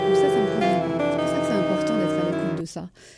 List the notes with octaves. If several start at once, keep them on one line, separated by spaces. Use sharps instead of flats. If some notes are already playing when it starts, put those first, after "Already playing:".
Already playing: F#2 C#3 E3 G4
F2 C3 E3 F4
E4
D4
D#4
F#2 D#3
E4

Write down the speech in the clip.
ou ça, ça me convient pas. C'est pour ça que c'est important d'être à l'écoute de ça,